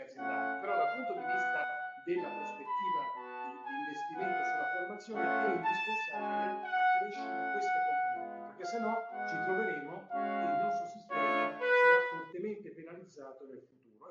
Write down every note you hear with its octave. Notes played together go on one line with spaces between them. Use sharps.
A3 C#4 F4 F#5
F5
B3 F4 F#5
G#3 B3 D4 A5
B5
B3 F#4 A5
G#5
B3 F4 F#5
A3 C#4 F4 F#5
A5
G#3 C#4 F#4 G#5
F#5
A3 C#4 F4 F#5
G#3 B3 F4
F5
G#3 B3 F#4 F#5
G#3 C#4 F#4 F5
A3 D4 F4 C#5
B4